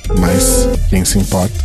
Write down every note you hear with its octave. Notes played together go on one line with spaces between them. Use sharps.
E3 G#4
B3
C4
D2 B3